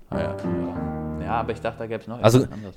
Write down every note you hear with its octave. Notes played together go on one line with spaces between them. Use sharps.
G2 G3
F2 F3
D#2 D#3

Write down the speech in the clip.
Ah, ja, ja. ja, aber ich dachte, da gäbe es noch Also, etwas anderes.